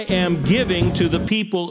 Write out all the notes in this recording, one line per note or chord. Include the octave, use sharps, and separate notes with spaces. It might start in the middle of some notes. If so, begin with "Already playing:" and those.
F#3 A#3
F#3 G3 A3
D2 G2
A2 C#3 F3
D#2 F#3 G#3 A3